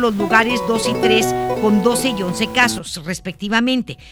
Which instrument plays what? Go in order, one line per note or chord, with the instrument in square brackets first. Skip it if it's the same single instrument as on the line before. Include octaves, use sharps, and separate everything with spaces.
[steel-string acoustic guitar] E4
F#4
A4
F#3 B4
A4
B2 B4
A4
F#4
B2 F#4
B4
B3 A4
E3 B4
A4
B4
A2
A2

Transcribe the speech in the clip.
los lugares 2 y 3 con 12 y 11 casos, respectivamente.